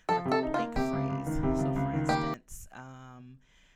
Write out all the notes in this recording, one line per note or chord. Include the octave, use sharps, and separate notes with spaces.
F3 A4
C3
A4
D#4
F4
A#3
C3 G4
C#2
C#2
D#3
C3
C#2
C#2
D#3
A#3 G4